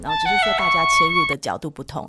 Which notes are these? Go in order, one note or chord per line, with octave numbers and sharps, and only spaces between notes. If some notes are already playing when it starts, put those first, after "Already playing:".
A5
F#5
E5
C#6